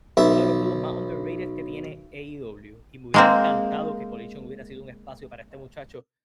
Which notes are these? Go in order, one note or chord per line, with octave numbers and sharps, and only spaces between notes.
B1 E5
G#3 A#3 C4